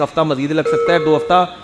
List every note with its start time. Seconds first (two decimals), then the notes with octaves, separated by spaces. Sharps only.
0.65 A#4
0.86 G4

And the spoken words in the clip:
ہفتہ مزید لگ سکتا ہے دو ہفتہ